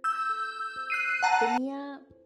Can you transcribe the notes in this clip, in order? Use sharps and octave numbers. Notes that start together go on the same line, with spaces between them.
E6 G6
F#6 C7 D#7
F#5 A5 A#5